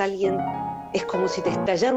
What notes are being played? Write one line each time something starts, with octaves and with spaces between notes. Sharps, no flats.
F2 C#3 G#3 F5
F#5
A#5
G#5
A#4
B4
C#5
A#2 F3 G#3 C#5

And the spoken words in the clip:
alguien, es como si te estallara